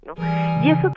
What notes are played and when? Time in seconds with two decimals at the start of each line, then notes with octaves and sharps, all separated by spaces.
0.18 E3 G3 G#4 A#4
0.56 C#3